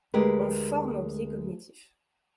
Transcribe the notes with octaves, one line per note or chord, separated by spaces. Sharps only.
D2 G#3 G4 A#4 B4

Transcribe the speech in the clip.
on forme au biais cognitif.